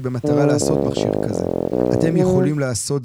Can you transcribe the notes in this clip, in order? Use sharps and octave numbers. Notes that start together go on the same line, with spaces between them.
D3
C#2
G#1
F1
B1
F#3